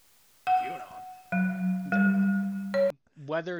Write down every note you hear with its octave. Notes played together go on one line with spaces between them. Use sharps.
F#5
F#3
G3
C#5